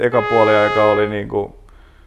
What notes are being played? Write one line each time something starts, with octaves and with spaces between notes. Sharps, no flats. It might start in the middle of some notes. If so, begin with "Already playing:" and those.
G#4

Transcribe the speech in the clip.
Eka puoli aika oli niinku,